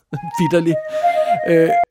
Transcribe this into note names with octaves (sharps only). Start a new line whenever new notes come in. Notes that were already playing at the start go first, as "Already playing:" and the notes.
G#5
A#5
D#5
D#5
F5
D#5
F5
D#5
F5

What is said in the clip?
vidderligt. Øh,